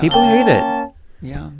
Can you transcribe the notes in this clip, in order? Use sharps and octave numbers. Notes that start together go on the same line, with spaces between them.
A#3 C#4 G5 A5 G7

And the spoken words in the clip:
People hate it. Yeah.